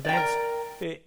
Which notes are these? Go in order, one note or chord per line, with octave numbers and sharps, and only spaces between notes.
A#4 D5 G5 A#5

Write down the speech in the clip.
dansk, øh,